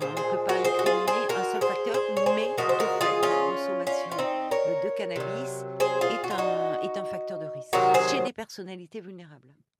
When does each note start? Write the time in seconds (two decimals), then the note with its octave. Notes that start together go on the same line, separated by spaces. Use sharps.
0.01 A#2 F3 G#3 C5
0.17 G#4 C5
0.49 F#4 A#4
0.64 G#4 C5
0.79 F#4
0.86 F4 G#4
1.08 G#4 C5
1.29 F#4 A#4
1.61 G#4 C5
1.94 G#4 C5
2.17 C#5
2.26 G#4 C5
2.58 C#3 F3 G#3 F#4 A#4
2.69 C5
2.80 F#4 A#4
3.01 F4 G#4
3.23 C#4 F4
3.87 C#4 F4
4.12 F4
4.19 C4 D#4
4.51 A#4 C#5
5.16 C3 F#3
5.80 G#4 C5
6.01 F4 G#4
6.24 F#4
6.31 F4
6.38 D#4 F#4
7.73 C3 D#3 F#3 F#4 A#4
7.94 G#4 C5